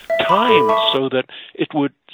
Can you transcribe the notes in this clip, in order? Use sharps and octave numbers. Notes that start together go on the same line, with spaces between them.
E5
B5 D6
A4
E5 A5 C#6